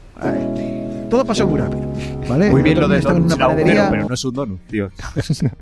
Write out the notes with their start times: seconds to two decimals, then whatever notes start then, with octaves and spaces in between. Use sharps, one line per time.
0.23 B2 G#3 C#4 E4
1.36 C#2 C#3 G#3 B3 F#4
2.47 D#2 C#3 E3
3.60 D#3 G#3 C#4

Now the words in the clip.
eh, todo pasó muy rápido. ¿vale? Muy bien lo del estaba en donut una agujero, panadería. pero no es un donut, tío.